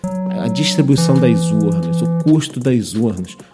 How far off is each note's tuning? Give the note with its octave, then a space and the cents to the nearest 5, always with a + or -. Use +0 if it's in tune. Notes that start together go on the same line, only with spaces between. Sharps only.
F#3 +10
E3 +30